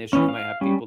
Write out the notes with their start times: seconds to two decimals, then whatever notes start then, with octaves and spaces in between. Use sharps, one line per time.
0.13 E3 B3 C#4
0.28 F5
0.61 G3 C#4